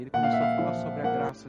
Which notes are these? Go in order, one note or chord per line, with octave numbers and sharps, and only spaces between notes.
A#2 F#5
F5
E5
F5
F3
A#3 F#5